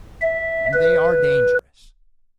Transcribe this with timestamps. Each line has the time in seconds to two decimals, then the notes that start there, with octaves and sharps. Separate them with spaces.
0.21 E5
0.73 B4